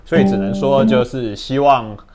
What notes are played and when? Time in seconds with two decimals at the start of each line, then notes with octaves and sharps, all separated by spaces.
0.16 G3
0.78 A3